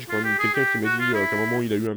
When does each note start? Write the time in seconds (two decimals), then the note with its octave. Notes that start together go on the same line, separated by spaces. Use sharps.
0.09 F4
0.24 G4
0.39 G#4
0.54 G4
0.84 F#4
1.00 F4
1.14 E4